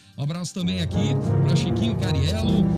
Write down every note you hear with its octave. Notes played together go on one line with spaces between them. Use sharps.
F#2
C#2 G#2 D3 G#3 A#3
F#1 G#2 C#3 E3 F3 A#3
D#2 A2 E3 F3
F2 D#3
C2 A#2 E3 G3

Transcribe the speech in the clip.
Um abraço também aqui para Chiquinho Cariello.